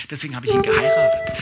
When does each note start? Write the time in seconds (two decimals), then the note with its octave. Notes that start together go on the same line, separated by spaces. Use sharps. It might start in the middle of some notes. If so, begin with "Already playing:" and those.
0.47 A4
0.50 G4
0.66 A4
0.82 E5